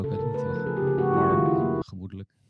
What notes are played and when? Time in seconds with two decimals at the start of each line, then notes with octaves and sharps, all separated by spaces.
0.04 C#3 A4
0.19 C#3 A#4
0.34 A3 B4
0.45 A#4
0.51 F3
0.56 A4
0.66 C#3 G#4
0.77 G4
0.82 C#3 G#4
0.98 A3 F#4
1.13 F3 E4
1.30 D#3 F4
1.45 D#3 E4
1.61 A#3